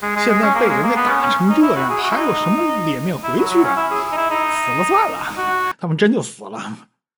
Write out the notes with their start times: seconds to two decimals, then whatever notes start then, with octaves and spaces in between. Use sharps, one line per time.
0.02 G#3
0.16 G#3
0.29 G#3
0.42 C#4
0.55 A#3
0.69 G#3
0.83 A#3
0.96 B3
1.09 C#4
1.23 C#4
1.50 D#4
1.62 E4
1.76 F#4
1.90 G#4
2.03 F#4
2.11 E4
2.16 D#4
3.24 E4
3.37 F#3
3.50 F#3
3.63 C#4
3.76 E4
3.91 G#4
4.12 D#4
4.17 E4
4.31 D#4
5.37 F#4